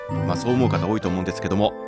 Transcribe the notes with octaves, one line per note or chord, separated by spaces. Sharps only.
G#2 D#3 C4 A#5
G#2 D#3 C4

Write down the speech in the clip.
まあそう思う方多いと思うんですけども、